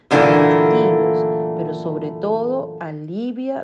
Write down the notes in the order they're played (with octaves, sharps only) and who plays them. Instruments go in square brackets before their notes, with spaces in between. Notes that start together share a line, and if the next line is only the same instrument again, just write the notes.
[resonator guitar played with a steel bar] F#2 A#2 D3 E3 A3 A#3